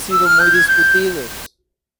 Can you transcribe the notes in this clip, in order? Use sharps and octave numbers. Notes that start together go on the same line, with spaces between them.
E6
F6
G6
G#6
G6